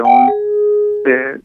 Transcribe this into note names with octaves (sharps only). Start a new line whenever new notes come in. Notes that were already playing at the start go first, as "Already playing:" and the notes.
F#5 G5
G#4